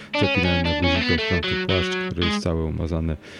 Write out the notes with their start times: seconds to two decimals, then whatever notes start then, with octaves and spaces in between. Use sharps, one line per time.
0.15 D4
0.24 C#4
0.35 B3
0.45 C#4
0.66 D4
0.84 C#4
0.95 A3
1.01 B3
1.19 A3
1.44 F#3
1.70 F#3
2.23 G#3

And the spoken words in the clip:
zapinany na guziki od frontu płaszcz, który jest cały umazany